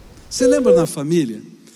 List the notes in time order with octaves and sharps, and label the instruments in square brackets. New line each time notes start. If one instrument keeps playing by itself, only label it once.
[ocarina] B4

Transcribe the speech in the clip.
Você lembra na família?